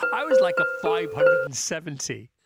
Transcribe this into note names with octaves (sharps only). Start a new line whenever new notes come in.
B4
C5
B4
A4
C5
B4